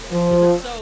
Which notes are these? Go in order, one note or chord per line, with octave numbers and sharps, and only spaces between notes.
F3